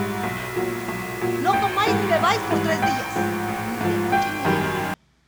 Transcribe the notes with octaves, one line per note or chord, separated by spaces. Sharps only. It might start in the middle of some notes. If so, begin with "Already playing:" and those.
Already playing: A#1 G#2 G3
B1
A#2 F#3
B1
A#2 F#3
A1 G5
G#2 E3 G3
A1
G#2 E3 G3
A1 G5
G#2 F3
A1
G#2 F3
G#1 G5
F#2 D#3 G3